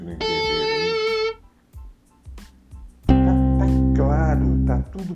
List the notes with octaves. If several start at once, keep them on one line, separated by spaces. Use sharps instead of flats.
A4
C2 C4